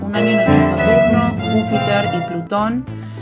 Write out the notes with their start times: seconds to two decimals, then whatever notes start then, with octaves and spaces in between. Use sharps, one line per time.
0.14 A#2 F3 G#3 E5
0.45 F2 D3 G3 C4
0.77 E2 C#3 F#3 B3 E5
1.08 G#2 F3 A3
1.40 A2 F3 A3 F5
1.71 C3 E3 G#3 C4 F5
2.03 G#2 E3 G3